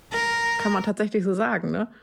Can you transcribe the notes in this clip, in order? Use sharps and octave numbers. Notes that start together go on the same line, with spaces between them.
A#4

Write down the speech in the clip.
Kann man tatsächlich so sagen, ne?